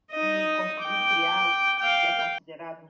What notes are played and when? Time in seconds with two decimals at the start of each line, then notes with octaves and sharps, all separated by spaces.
0.11 D#4 D#5
0.80 G5 D6
1.79 F5 G5